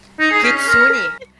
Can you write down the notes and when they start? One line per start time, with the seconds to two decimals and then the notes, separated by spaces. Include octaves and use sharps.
0.20 D#4
0.31 G#4
0.43 C#4
0.55 C#4
0.67 A#4